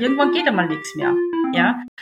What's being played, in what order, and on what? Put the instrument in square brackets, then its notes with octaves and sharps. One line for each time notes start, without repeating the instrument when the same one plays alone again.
[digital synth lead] G4
F4
D4
E4
G4
F4
E4
C4
B3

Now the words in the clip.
irgendwann geht einmal nichts mehr. Ja.